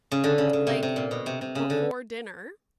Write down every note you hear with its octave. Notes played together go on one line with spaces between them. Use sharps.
C#3
D3
C#3
C#3
C3
C3
A#2
B2
C3
C3
C#3
D3